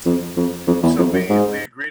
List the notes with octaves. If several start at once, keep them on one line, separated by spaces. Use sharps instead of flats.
F2
F2
F2
E2
F2
F#2
G#2